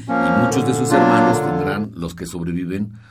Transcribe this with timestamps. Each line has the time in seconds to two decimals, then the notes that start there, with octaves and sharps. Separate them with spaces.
0.08 F3 A#3 C#4
0.49 D3
0.90 F#3 A#3 D4 F4
1.31 D3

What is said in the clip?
y muchos de sus hermanos tendrán, los que sobreviven,